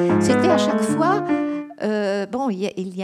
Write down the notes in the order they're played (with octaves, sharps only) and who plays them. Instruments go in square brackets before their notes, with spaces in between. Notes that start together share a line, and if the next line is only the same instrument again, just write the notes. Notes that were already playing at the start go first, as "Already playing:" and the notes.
Already playing: [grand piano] F3
G#2
B3
G#3
A3
D3
F4
D4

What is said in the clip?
C'était à chaque fois. Euh, bon, il y,